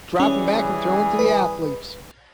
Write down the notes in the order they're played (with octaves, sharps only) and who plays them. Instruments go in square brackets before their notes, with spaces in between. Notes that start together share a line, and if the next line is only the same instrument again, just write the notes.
[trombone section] E3 G3 G#4 [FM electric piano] C#4
[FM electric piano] B4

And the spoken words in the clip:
dropping back and throwing to the athletes,